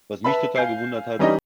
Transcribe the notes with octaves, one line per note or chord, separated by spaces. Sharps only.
B4 E5 A5 B5
F5 G#5 G6 C7
E3 G3 C#4 D#4 G4 D#5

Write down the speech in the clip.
Was mich total gewundert hat,